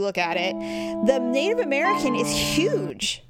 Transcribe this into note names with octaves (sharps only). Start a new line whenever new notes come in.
G#3 E4
D3 G#3 C6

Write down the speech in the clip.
look at it. The Native American is huge.